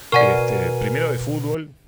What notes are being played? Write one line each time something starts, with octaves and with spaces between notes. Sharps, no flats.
B2 A#4 D5 F#5 G#5 C#6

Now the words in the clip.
este, primero de fútbol.